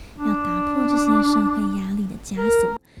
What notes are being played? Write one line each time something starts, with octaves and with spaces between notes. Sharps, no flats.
D4
A#4